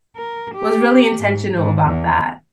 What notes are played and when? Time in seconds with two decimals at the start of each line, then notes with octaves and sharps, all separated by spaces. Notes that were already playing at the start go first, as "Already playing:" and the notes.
0.16 A#4
0.55 G4
1.18 G#2
1.55 G#2
1.86 E2